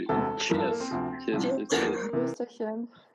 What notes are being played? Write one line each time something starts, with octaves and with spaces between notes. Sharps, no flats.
E1 D2 C3 A4
A1 G2 F3 A#4
A4
A#3
C4
D2 C3 F3
C2 C3 F3
E2 D3 F3 A#3
C3 E3